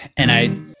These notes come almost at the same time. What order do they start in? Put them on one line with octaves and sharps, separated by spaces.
D3 A#2 D#3 G3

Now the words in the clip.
and I